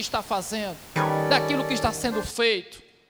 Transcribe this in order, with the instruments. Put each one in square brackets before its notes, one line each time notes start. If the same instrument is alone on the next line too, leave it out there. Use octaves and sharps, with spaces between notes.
[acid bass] D#3 [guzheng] G3 B4 C#5 [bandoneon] C#4 A4 D5
[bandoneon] D4 C5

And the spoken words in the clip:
está fazendo, daquilo que está sendo feito.